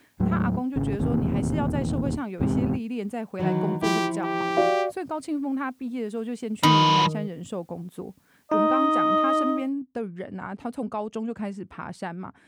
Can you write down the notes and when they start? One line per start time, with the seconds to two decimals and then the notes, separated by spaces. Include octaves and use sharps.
0.20 D#2 A2 F#3 G#3
0.76 G#1 C#3
0.99 E1 A1 D#2 C3
2.40 D1 E2 G#2 C3
3.39 D#3 E3 F#3
3.82 F3 E4 G4
4.24 G4
4.57 F#4 D5 F5
6.63 D#3 F3 B4
8.52 D#4 D#5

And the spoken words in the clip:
他阿公就觉得说，你还是要在社会上有一些历练，再回来工作会比较好。所以高庆峰他毕业的时候就先去南山人寿工作。我们刚刚讲他身边的人啊，他从高中就开始爬山嘛。